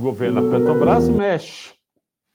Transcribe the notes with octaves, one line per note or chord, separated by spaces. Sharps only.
B2 F#3
A4
B2 F#3 A#4
B4
E2 C3 F3 A#4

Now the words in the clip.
governo, a Petrobras mexe.